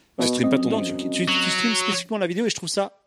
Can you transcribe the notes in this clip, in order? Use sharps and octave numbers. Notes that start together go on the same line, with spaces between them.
B2
F#2 C4 D#5
F#3